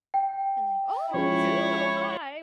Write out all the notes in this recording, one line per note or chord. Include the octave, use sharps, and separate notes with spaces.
G5
F3 G#3 C#4 E4 C#5